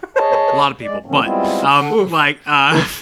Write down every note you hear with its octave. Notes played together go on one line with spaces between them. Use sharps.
G#4 C#5 D#5 A5
G#3 D5
D3 F3 F#3 A#3 C4 C#4
G3 G#3 B3 C4 E4 F4
A4 F#5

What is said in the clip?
A lot of people, but um, like uh.